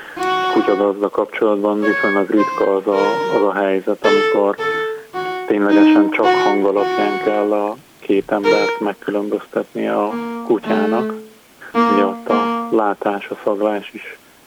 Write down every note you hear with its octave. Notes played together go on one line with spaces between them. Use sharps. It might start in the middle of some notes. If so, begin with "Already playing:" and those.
F#4
C#5
C5
A#4
A4
A4
F#4
D#4
F#4
F#4
A#4
A#3
A3
A#3
A#3